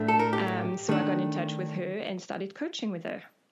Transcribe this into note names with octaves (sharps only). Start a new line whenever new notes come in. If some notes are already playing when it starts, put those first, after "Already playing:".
Already playing: A2 A3 D4
A4
A#4
G4
D#3 A3 D4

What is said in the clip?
Um, so I got in touch with her and started coaching with her.